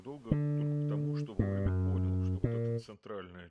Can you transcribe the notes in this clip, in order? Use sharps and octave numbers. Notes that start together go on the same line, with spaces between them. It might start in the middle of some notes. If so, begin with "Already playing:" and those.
D3
G2
F#2
A#2